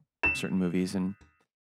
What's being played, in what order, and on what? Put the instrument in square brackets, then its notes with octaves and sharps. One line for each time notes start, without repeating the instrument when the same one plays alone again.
[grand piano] E7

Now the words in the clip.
certain movies and